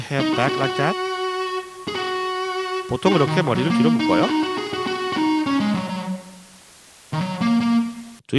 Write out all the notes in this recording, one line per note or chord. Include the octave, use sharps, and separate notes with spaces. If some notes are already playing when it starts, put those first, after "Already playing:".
D#4
F#4
F#4
F#4
G#4
F#4
D#4
F#4
D#3
F#3
A#3
D#4
F#4
D#4
F#4
G#4
F#4
F#4
F#4
D#4
C#4
G#3
F#3
F#3
D#3
F#3
A#3
A#3